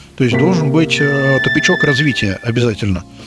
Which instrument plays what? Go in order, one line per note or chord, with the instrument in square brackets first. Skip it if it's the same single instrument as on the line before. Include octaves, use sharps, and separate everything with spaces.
[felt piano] C3 A#3 B6
[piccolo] A6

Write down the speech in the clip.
То есть должен быть э, топичок развития обязательно.